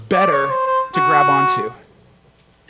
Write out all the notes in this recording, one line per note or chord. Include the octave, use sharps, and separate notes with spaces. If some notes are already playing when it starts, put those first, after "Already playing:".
D5
C#5
C5
C5
F#4